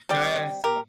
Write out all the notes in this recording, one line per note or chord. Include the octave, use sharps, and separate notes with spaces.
G3 C4 D5 G5
G4 A#4